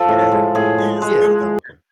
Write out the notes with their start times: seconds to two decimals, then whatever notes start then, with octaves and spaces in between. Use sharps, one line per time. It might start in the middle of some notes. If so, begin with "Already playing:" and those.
Already playing: F3 A4
0.08 A2
0.31 G#3
0.55 A2 G#4
0.78 G#3
1.02 G#3
1.25 G#3